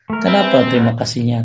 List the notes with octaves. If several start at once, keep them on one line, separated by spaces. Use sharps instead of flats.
A3 A#4
C4 B4 E5 G#5
A#3
C2